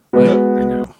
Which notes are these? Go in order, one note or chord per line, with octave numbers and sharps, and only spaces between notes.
G#3 B3 F#4 B4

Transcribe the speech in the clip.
Like, The- I know.